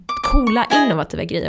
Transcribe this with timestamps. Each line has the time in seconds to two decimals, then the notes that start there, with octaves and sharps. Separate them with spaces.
0.09 D6
0.24 D6
0.47 C#6
0.70 E4 G#4 C5 D#5 G#5